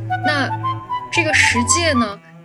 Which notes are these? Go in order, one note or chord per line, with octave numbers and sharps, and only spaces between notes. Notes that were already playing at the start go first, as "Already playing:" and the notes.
Already playing: A2
F#5
F#5
A5
C6
B5
A2 A5
G5
F#2
A5
F#2 B5
C6
D6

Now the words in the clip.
那这个十诫呢，